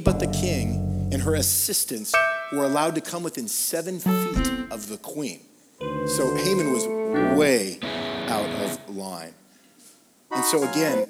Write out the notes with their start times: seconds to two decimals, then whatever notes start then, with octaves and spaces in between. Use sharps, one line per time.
0.06 F#1 D3
2.14 E5 D6 G6 C#7 E7
4.06 F#3 A4
4.36 B3 C4 E4
5.81 D2 D#3 B4 C5
6.25 D3
6.60 A3 C#7
7.14 B1 D4 G4 E5
7.83 B3 C#4 E4 G4 G#4
10.31 D#4 F#4 B5
10.62 F#3 F5 G#5 C6
10.88 B3 C5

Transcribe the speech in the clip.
but the king and her assistants were allowed to come within seven feet of the queen. So Haman was way out of line. And so, again,